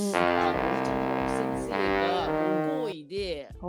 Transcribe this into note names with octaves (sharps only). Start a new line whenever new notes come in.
F2
C2
G2
D#3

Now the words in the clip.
あのお茶の先生がご好意で、うん。